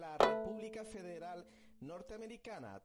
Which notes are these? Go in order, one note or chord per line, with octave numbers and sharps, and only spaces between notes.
A3 B4